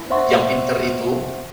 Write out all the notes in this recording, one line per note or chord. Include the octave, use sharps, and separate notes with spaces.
C5 E5 F#5 C6 C#6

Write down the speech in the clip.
Yang pinter itu